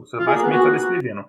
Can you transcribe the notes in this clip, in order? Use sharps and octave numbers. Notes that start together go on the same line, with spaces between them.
F4
G#4
A#3
B3
F#4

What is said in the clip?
Você basicamente está descrevendo.